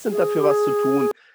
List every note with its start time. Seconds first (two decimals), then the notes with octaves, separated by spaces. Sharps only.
0.10 G#4
0.41 G4
0.51 G#4